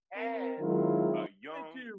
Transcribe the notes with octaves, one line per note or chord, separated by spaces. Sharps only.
C4 A#4
D#3 F#3 G#3 C4 E4 F4